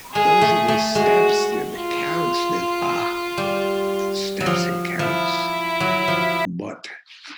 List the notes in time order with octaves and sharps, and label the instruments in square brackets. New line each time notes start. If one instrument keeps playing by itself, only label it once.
[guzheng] G#3 [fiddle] G#4
[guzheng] A3
A3
[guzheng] G#3 [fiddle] F#4
[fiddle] F4
[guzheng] G3
F#3
F3
[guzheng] F3 [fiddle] E4
[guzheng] F#3
F3